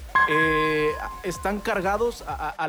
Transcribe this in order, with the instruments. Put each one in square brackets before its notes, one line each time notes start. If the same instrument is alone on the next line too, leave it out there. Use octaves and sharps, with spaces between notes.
[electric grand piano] C6 G#6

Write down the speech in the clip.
eh, están cargados a,